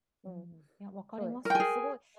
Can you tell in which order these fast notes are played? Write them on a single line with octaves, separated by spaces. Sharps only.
A#4 G5 G#5 G#4